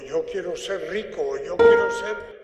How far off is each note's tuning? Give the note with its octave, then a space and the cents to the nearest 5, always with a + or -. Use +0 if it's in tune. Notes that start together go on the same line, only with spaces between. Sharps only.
A#4 +0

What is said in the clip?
yo quiero ser rico. O yo quiero ser